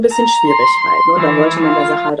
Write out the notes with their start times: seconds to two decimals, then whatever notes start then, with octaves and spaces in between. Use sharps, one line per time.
0.11 A#5
0.48 C6
1.16 E3
1.60 F4